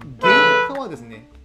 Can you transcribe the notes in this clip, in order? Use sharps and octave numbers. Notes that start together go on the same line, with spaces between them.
C#3 E3 A3 A4 B4